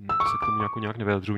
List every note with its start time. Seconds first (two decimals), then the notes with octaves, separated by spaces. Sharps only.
0.09 E6
0.20 C#6
0.26 D6
0.42 D6
0.60 C#6